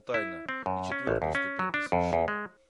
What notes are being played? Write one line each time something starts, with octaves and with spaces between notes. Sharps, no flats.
E4
C4
F#2
C#4
A1
D#2
C#4
F#3
D4
F2
E2
G#3